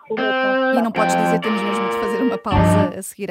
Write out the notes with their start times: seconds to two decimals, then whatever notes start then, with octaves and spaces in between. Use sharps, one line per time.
0.18 C4
0.96 F2 G5
1.44 A#4 D5
2.52 G2 F3 D4 D#4